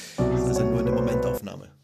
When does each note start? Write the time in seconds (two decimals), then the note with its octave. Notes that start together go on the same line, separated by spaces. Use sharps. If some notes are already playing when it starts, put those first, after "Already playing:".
0.18 C2 B2 F#3 D5
0.56 C#5
0.86 B4
0.92 C5
1.12 B4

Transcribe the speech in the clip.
Also nur eine Momentaufnahme.